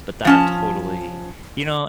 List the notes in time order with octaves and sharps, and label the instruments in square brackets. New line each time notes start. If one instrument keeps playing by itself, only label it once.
[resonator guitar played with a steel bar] F3 C#4 A5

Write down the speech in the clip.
But that totally, you know,